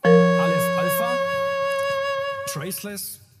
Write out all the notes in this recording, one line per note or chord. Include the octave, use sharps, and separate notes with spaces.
F3 A#4 C#5